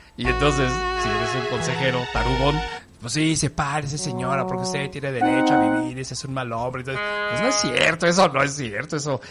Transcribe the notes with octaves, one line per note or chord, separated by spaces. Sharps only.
A1 F#4
G#4 E5 G#5
E3 F#5 A5 A#5
G#1 A#4
F#3
C4 D#4 F#5
G#3